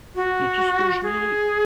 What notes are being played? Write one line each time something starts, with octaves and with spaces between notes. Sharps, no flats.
F#4
G#4